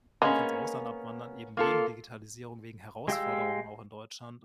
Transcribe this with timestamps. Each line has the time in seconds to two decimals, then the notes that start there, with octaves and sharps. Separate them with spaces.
0.22 G#3 A#3 B3 C#4
1.57 A#3 F4 A4
3.08 G#3 G4 F5 E6